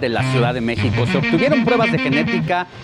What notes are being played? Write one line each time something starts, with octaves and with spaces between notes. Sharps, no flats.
C3
G#2
A#2
F#3
A#3
C4
A#3
C4
A#3
C4
A#3
A#3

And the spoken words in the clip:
de la Ciudad de México. Se obtuvieron pruebas de genética,